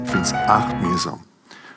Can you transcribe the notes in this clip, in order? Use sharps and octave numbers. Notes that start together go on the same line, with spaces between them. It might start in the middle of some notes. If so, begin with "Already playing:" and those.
Already playing: B2
C#2
F6
C#2
C#2 F#5
B2 G#5
C#2
C#6